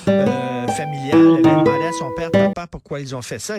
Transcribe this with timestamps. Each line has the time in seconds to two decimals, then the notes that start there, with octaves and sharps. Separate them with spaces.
0.07 G3
0.26 B3
0.68 G5
1.12 E3
1.44 D#3
1.66 B4
2.34 G3